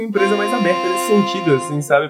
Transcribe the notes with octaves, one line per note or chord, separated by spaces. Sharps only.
C4 F4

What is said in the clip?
uma empresa mais aberta nesse sentido, assim, sabe?